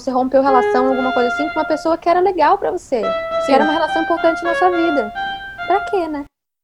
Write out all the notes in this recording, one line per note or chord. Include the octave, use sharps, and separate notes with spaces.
G#4
F5
E5
E5
G5
G5
F5
C#5
F5
G5
F5